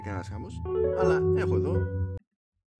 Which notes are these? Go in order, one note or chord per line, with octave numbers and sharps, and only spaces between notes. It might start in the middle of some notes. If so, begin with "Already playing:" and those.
Already playing: F#2 F#3 A5
A2
E2
E2
E2 F#4
A4
E2 C#5
B4
A4
E3 F#4
F#2
F#2
F#2
E2 B4